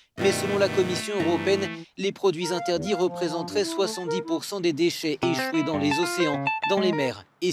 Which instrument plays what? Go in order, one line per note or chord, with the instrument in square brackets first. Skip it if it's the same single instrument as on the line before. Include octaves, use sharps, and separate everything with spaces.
[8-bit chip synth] G2 B2 D#3 [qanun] G3 F4 D#5 [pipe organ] A3
[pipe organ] A3
[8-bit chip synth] G2 [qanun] E3 F3 A#5
[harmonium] A#4
F5
E2
F5
F3
F3
G2
E4
A3
A5
A#4
E4
[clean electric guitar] C3
C4
E4
G2
A5
F4
C5
C#3
A5
A5
G#3
A#4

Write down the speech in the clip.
mais selon la Commission européenne, les produits interdits représenteraient 70% des déchets échoués dans les océans, dans les mers et